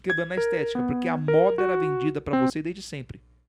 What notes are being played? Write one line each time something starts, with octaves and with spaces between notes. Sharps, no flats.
G#6
A#4
B3
A#4
F#4
C4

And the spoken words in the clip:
Quebrando a estética, porque a moda era vendida pra você desde sempre.